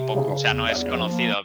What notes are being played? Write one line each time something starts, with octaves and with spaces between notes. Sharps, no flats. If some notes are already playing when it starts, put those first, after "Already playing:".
Already playing: C3
C#3
C#3
E2
E2
F3
A#3